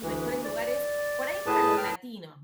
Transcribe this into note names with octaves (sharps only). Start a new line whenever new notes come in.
D2 E3
D5
A2 G#4 B4 A5
G5 F6